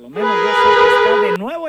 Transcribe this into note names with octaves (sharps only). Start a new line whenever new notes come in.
G#4 A#4 B4